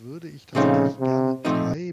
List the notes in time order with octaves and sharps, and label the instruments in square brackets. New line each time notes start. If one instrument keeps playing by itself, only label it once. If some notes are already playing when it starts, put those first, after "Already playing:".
[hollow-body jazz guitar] A#2 F3 A3 C4 D#4 [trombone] C#3
[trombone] C3
[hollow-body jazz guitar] A#2 F3 A3 C4 D#4